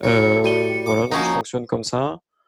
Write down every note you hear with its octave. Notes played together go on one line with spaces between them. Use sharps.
F#3 C#7
G3 F#4 D#7 G7
D6
F3 A#3 C#4 D#4 F4 F#4 F#5 C#6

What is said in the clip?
voilà, donc je fonctionne comme ça.